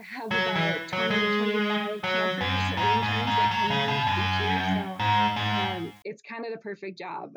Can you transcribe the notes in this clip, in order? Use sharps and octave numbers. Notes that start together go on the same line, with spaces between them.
F#3
E3
F#3
G#3
F#3
F#2
G#2
G#2
G#2
F#3
C#3
B2
F#2
G#2
G#2